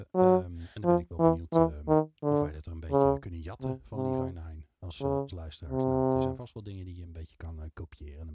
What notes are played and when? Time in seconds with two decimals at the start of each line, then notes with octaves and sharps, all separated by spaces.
0.15 F#3
0.85 F3
1.20 E3
1.53 E3
1.89 D#3
2.22 D3
2.92 C#3
3.62 C3
3.96 C3
5.01 C#3
5.69 C3